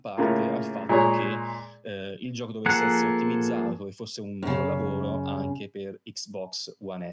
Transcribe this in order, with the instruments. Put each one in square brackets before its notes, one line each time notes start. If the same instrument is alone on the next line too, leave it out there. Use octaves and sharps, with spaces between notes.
[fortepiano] A2 C#3 A#3 F4
A#2 G#3 G#4 C#5 A#5
[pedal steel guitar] F3 A#3 G#4 A4 F#5
[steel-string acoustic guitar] F#2 C#3